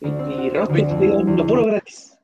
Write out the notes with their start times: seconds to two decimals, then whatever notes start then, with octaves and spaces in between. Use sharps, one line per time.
0.04 D2
0.19 C4
0.38 F#4
0.69 D2
0.90 F2
1.02 E4
1.27 E2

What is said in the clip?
Y, y Rocket, digo, lo puro gratis.